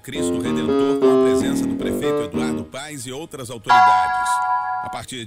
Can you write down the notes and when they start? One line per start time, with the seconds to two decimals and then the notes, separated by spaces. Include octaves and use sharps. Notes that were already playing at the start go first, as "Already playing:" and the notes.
0.15 F2
0.44 D#2
0.68 C#3
1.02 C3
1.39 D#1
1.78 G1
2.02 D3
2.33 D#2
3.69 F#5 G#5 B5 C#6 F6 G#6